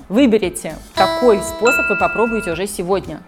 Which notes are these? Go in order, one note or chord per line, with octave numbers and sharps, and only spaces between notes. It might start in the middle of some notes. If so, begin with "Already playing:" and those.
E4
F6 E7